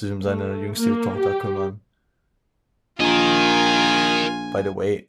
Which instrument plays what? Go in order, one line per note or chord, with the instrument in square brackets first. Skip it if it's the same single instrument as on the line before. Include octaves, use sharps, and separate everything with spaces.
[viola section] A3
A#3
G4
[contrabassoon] A#1 [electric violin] F4 [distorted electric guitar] A#4 D#5 [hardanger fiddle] G#5